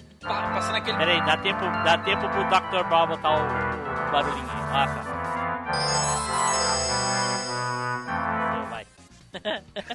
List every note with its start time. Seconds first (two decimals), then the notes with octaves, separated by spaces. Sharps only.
0.23 G2 F3 A3 F6
0.52 E6
0.83 G2 E3 G3 B3
1.13 F6
1.43 G2 F3 A3
1.73 F6
2.03 F2 E3 A3 E6
2.34 G5
2.63 A2 E3 G3 B5
3.24 E2 B2 G3 B3 A5
3.54 F5
3.84 D2 C3 E3 B3 E5
4.45 E2 D3 A3
4.74 B4
5.05 F2 E3 B3 D5
5.35 F5
5.65 D2 D3 F3 G5
6.25 D2 C3 F3 B5
6.86 B2 G3 B3
7.16 C6
7.46 B2 B3
8.06 F2 E3 A3 G5
8.36 B4